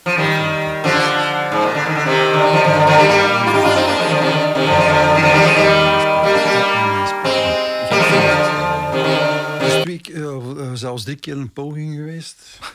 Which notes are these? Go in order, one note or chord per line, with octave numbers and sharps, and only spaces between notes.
F3
D#3 G3
D3 F3
G#2
A#2
D3
D#3
D3
C3 D#3
D3
D#3
D3 F3
D3 F3
D3
D3 F3
D#3 G3
G3 A#3
F4
D#4 G4
D4 F4
C4 D#4
A#3 D4
F3 G#3
D#3
D3 F3
C3 D#3
D3
C3 D#3
D3 F3
F3 G#3
D3 F3
D#3
D3 F3
D#3 G3
F3 G#3
D#3 G3
G3 A#3
A#3 D4
G3 A#3
G#3 C4
G3 A#3
F3 G#3
D#3 G3
D3 F3
C3 D#3
C3 D#3
D3
C3 D#3